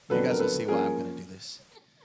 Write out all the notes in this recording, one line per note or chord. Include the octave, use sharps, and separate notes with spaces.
F2 D3 F#3 B3 A4 B4
A#4
A4 B4
F3 A#3 C#4 G#4 A#4